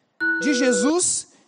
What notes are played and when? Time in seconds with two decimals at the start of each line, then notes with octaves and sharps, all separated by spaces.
0.20 E4 F#6
0.41 B4
0.61 B4